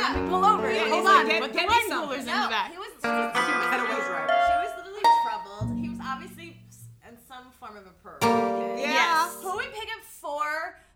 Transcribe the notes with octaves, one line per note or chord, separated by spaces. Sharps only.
F#2
A3
A#3 D4
F3 B3 B4 D6 D#6 B6
C#4
E5 F5
A#5
A#2 F#3 A#3
G3 A#3 G4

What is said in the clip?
let me pull over. Yeah, Hold he's like, on, get- put the get me wine coolers in No, the back. he was. She She's was, like, I'm she your was getaway driver. She was literally troubled. He was obviously in some form of a perv because Yeah. Yes. who would pick up four